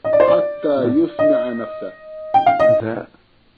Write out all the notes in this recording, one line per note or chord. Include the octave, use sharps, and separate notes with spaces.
D#5
D5
C5
D5
D#5
G5
F5
D#5